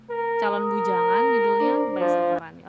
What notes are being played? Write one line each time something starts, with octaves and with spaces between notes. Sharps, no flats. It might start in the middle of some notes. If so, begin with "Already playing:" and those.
A#4
A#4 D#6
D4 C5 D5
F3